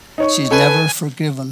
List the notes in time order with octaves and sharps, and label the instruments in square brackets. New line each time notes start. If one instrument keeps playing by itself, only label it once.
[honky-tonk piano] D#4 C#5 C#6
[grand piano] A4 B4 [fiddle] G#5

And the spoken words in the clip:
She's never forgiven